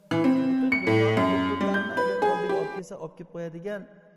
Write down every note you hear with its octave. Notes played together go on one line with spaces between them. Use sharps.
E3
C4
C#7
A2
F#2
G3
G6
B4
G#4
G4